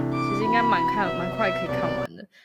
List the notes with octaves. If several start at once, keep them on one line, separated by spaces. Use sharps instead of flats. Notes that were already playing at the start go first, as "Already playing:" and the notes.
Already playing: C3 E3 A3 D4
D6
C3 E3 B3 F#4 B5
C3 F#3 B3 F#4 E5
E5
C2 B2 F#3 B3 D5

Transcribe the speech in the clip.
其实应该蛮看蛮快可以看完的。